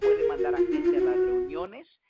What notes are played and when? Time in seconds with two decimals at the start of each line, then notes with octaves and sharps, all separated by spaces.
0.02 G#4
0.20 A#4
0.38 F#4
0.56 F4
0.71 D#4
0.84 F4
0.98 F#4